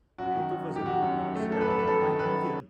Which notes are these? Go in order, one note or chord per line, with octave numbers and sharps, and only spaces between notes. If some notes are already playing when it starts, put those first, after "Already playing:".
F#2 F#4
D#3
F#2
D#3
G4
D#3 F#4
F#2
F#2
A3
F#2 A4
B4
F#2 A4
B4
F#2 A4
D#3
F#2 B4